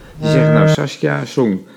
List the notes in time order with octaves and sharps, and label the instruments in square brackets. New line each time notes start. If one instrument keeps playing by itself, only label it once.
[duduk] D#3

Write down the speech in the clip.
Die zeggen, nou Saskia zong